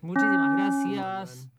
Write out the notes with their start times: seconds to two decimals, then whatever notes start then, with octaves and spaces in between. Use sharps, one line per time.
0.16 C#4